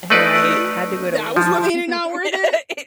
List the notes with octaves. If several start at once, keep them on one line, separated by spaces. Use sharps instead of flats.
A3 D#4 B4 D5
F3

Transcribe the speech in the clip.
And I had to go to work. That was what made it not worth it?